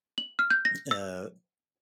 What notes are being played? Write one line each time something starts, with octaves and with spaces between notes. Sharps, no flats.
F#7
F6
G6
A#6
E6